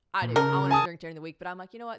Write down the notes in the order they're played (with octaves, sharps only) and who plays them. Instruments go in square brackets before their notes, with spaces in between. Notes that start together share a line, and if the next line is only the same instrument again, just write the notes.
[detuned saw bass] A#2
[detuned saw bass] C#3 [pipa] A#4
[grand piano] G#5 A5 D#6